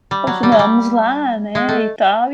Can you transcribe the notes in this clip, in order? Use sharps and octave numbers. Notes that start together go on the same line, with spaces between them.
G3
F#3
G3
F#3
G3
G#3
A3